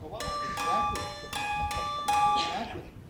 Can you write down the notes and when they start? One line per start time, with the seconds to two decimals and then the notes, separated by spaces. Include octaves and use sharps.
0.20 D5
0.57 G#5 D6
0.95 D5
1.33 G#5 D6
1.71 D5
2.08 G#5
2.13 D6